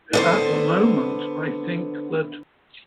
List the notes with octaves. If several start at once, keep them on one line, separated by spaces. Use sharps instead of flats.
D3 B3 C5